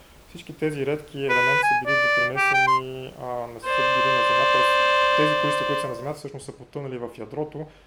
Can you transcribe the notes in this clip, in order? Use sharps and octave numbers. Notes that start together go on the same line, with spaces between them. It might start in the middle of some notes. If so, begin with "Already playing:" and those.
B4
G#5
D5
G4
G5
C6
C5 D5